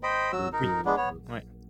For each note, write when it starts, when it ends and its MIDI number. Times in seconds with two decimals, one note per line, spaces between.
0.03 0.32 72
0.03 0.32 75
0.03 0.32 79
0.03 0.32 83
0.32 0.49 54
0.32 0.49 66
0.32 0.49 88
0.53 0.81 63
0.53 0.81 70
0.85 0.96 56
0.85 0.96 59
0.85 0.96 62
0.97 1.09 59
0.97 1.09 73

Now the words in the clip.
Donc, Oui. euh, Ouais.